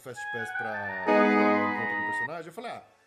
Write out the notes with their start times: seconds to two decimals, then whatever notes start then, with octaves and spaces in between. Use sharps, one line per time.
0.16 G#5
0.39 F#5
0.49 F#5
0.56 G5
0.74 A5
0.85 A5
0.89 A#5
1.07 G#3 B3 D#4 G#4 A#5
1.24 B5
1.40 C6
1.57 B5
1.75 A#5